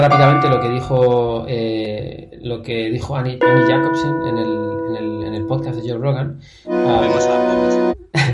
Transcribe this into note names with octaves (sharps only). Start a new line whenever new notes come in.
F5 F#5 D6
E4 B4
F#3 B3 D#4 F4 B4 D#5